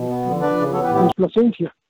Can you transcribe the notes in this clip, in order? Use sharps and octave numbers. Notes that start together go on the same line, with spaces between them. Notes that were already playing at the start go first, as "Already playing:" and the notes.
Already playing: B2
B3
D3
D4 B4 D5
C#3
B3 A4 C#5
G4 B4
A2
E4 G4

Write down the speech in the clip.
Luis Plasencia,